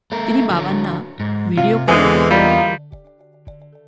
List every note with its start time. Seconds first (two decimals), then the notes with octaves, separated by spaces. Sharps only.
0.12 A3 A#4
0.50 D3 F#3
1.20 G#2
1.57 C3 F4
1.88 E2 D3 E3 G#3 C4 G#4
2.31 G3 A#3 D#4 F4